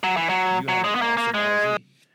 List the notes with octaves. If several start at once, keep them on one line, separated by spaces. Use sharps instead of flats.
F#3
E3
F#3
F#3
G#3
B3
A#3
A#3
G#3